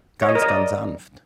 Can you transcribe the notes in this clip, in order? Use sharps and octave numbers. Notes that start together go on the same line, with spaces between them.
C#5
D#5
A#4
D#5
D5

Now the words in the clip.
Ganz, ganz sanft.